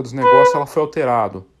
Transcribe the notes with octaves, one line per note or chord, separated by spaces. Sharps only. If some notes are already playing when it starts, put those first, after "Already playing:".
B4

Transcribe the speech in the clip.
dos negócios ela foi alterada.